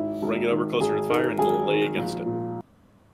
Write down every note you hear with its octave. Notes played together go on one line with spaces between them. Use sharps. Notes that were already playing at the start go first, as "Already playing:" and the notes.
Already playing: G#1 G#2 E4
G#1
D#3
G#1 G#4
G#2 A#4
G#1 G#4
D#3
A#1
A#2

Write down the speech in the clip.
bring it over closer to the fire and lay against it.